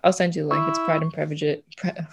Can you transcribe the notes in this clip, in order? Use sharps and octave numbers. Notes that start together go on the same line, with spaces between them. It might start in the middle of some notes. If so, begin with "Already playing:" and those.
E4 C#6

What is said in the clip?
I'll send you the link. It's Pride and Prejudice,